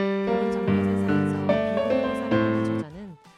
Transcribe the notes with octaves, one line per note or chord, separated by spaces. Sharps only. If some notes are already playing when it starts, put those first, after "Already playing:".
Already playing: G3 D5
A#3
G2
D3
A3 D5
C#5
C4
C5
A2 C5